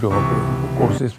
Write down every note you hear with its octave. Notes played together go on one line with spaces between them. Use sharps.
C#2 C3 E3 C#6
C3 D#3 G3 B3 D4